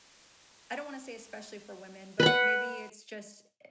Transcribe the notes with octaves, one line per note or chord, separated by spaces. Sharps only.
B4 F#5 B5